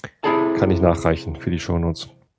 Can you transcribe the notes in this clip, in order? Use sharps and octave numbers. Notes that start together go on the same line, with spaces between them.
C3 A#3 E4 G#4 A4 A5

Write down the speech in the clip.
kann ich nachreichen für die Shownotes.